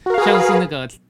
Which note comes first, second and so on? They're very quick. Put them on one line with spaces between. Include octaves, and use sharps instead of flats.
F#4 A#4 F5 G#4 B4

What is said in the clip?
像是那个